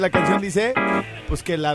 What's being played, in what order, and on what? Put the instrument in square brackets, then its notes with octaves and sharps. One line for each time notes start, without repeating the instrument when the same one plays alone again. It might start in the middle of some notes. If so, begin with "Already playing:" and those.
[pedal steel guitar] G3 A#3 C#4 E4 G#4
G3 A#3 C#4 E4 G#4